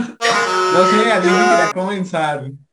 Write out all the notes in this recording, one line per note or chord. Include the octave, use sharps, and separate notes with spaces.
A#3
G#3
F#3
G#3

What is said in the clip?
No sé, alguien que quiera comenzar.